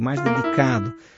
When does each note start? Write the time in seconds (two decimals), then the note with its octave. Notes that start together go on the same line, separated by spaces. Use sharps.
0.17 F4
0.26 A#3
0.35 A#4
0.44 E4